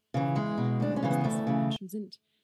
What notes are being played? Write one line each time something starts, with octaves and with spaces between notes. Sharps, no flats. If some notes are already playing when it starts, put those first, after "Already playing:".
C#3 E3
E2 G#3
B2
D2 D4
C#4
C#3 E3
B3
D2 A3
C#3 E3